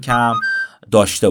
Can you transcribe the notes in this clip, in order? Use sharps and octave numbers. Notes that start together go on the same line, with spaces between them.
D#6
A#5
D#6
G6